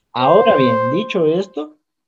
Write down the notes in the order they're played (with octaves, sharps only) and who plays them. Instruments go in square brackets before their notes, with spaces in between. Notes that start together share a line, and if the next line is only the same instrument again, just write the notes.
[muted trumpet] C5